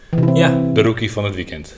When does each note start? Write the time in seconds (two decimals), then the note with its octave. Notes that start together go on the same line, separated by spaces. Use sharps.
0.13 E3
0.18 C3
0.23 E4
0.28 C4